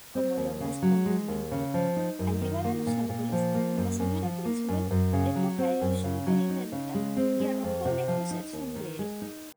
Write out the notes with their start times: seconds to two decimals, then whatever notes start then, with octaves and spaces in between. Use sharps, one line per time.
0.15 C4
0.37 D#2
0.60 C#3
0.82 F#3
1.06 G#3
1.28 D#2
1.52 C#3
1.74 F3
1.96 D#4
2.19 F#2
2.42 D#3
2.65 A#3
2.86 A#2
3.09 A#2
3.32 F3
3.54 A#3
3.77 F#2
4.00 F#2
4.23 F3
4.45 A#3
4.68 F#2
4.91 F#2
5.13 C#3
5.36 F#3
5.58 C4
5.81 F#2
6.04 C#3
6.26 F#3
6.50 D#4
6.72 C#3
6.95 G#3
7.17 C4
7.40 G#3
7.63 F2
7.85 C3
8.08 F3
8.31 D#4
8.53 D#2
8.76 D#3
8.99 G#3
9.22 D#4